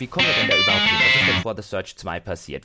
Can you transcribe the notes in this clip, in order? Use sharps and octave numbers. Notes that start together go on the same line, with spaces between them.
C4 D#5
D5
G#3
A3
C5 E5
F#2